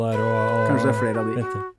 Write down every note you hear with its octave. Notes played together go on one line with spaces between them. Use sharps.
B4
F#4
F#4